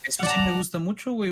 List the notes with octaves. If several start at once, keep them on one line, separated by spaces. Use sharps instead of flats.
D5 F#5 A5 A#5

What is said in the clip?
Eso sí me gusta mucho, güey.